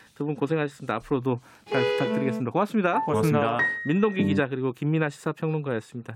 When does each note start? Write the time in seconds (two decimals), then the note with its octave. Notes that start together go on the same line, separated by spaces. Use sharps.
1.68 G#4 B4
2.08 A3
2.93 A5
3.09 A4
3.59 A#6
4.19 G2